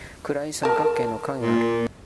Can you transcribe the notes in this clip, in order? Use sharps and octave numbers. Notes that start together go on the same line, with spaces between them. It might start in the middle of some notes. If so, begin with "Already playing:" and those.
A#4 A5
A#2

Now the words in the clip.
暗い三角形の影がある。